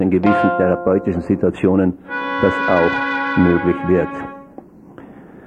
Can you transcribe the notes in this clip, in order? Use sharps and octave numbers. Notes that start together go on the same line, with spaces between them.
F3 F4
C#4 B4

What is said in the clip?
in gewissen therapeutischen Situationen das auch möglich wird.